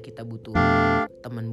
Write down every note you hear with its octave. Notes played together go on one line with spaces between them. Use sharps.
F2 B2 A3 D4 G4 F5